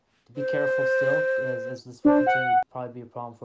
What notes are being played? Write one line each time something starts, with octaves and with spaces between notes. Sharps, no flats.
C5
D4 C5
F#5